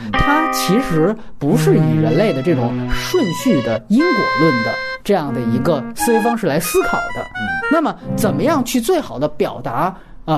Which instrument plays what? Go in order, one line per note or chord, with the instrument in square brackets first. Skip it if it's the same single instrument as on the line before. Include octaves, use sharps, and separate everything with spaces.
[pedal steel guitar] C4 G4 D#5
[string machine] D#3
E5
B2
B5
C#5
[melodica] C5 C6
[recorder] A#3
[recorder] D#4 [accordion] G#5
[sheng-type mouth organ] D#6
F5
B5
F#5
G5
A#4
[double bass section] A#2 C#3 F3 G3 G#3 C4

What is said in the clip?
它其实不是以人类的这种顺序的因果论的这样的一个思维方式来思考的。那么怎么样去最好的表达啊？